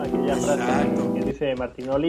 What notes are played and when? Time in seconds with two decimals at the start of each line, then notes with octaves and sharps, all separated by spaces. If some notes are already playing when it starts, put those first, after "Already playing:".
Already playing: F#3 B3 E4 G4
0.12 F#3 B3 E4 G4
0.68 A2 E3 G3 B3 D#4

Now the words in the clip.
Aquella frase que, dice Martinoli.